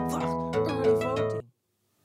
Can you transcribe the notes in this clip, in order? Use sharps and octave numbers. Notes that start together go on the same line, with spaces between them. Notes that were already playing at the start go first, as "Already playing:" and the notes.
Already playing: E2 D#5
E3
A2 F#5
G#5
A2 F#5
E5
A2 D#5